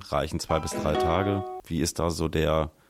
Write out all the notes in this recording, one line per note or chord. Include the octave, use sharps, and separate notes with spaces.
G5 B5 E6
G#3 B3 E4
F#4 D#5